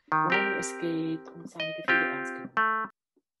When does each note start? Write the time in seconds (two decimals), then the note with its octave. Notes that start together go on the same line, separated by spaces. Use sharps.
0.12 D#3
0.30 C4 G4 A#4
1.60 D#5
1.88 C4 F4 G4
2.57 A3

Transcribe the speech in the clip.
worum es geht und seine Gefühle ernst genommen.